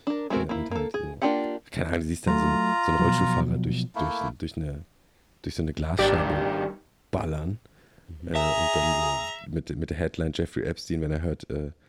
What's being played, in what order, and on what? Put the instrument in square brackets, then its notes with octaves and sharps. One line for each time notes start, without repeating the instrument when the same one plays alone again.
[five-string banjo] D4 A#4
G#3 A3 C4 F#4 A#4
A#3 E4
A#3 A4
G#4
A#3 D4 F4 G4 F#5
[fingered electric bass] F#3 A3 [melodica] F4 A#5
[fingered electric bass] B2 F3 F#3
[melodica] A3 A#3 E4
[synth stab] G#1 G4 D5 [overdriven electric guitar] G2 D#3
[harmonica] G#4 A#5 [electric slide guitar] E5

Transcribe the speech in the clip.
Äh, und halt so, keine Ahnung, du siehst da so, ein, so einen Rollstuhlfahrer durch, durch, durch, eine, durch so eine Glasscheibe ballern Mhm. äh, und dann so mit, mit der Headline Jeffrey Epstein, wenn er hört, äh,